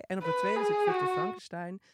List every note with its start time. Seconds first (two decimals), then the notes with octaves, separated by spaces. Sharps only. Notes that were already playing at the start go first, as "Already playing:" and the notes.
0.22 B4
0.56 G#4
0.90 F#4